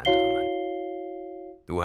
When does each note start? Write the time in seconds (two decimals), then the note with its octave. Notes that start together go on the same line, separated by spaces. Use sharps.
0.05 E4 F#4 C#5 F5 C7 G7